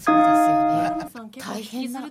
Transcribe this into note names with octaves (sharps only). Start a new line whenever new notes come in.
D#4 F5 D#6 G#6